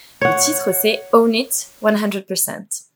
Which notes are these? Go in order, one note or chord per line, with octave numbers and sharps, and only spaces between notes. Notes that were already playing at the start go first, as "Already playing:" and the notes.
C#5 F#5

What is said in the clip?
Le titre, c'est Own It 100%.